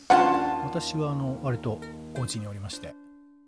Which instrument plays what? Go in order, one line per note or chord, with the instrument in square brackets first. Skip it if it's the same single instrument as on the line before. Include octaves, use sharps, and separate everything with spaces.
[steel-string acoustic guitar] D#2 F4 A5 [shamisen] C#4 D4 F#5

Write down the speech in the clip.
私は、あの、割と、お家におりまして、